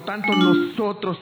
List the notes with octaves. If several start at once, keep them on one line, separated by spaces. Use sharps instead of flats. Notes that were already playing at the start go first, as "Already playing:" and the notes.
G#3
D4
F4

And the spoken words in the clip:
tanto nosotros